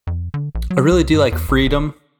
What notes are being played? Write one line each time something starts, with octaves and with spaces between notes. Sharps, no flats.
F2
D3
A#1
F#3
C2
G2
E2
A1
D1